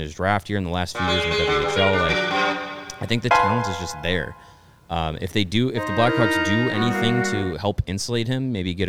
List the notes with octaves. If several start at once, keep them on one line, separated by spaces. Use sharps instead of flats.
A#2
G#3
G#3
D3
G2
A#4
D4
F3
F#2
B4 F5 G#5 A5 C6
D#4 C5
E4 A#4
G3 B3 F#4
A#3